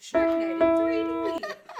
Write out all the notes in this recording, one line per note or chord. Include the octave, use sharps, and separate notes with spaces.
E4
E4